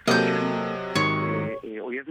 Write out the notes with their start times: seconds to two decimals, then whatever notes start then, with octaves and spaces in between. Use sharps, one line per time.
0.08 C3 F#3 A#3 A4 D#5 G6
0.96 G#2 D#3 C#5